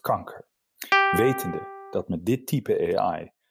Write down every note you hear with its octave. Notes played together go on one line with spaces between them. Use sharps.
G4